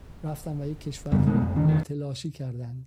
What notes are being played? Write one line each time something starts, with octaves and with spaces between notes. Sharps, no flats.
F#2 C#3 G3 B3
B2 G#3 A3 B3
F2
D#3 D4
F1 D#3